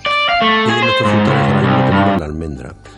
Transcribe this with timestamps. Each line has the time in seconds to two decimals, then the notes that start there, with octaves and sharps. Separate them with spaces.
0.06 D5
0.29 F5
0.42 A3
0.69 G#4
0.82 C5
1.05 G#2
1.28 C#2
1.63 C2
1.91 G2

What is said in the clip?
Y de nuestros frutales ahora mismo tenemos la almendra.